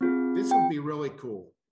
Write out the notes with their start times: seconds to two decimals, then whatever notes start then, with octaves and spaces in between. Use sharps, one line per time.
0.01 C4 F4 G#4
0.51 G5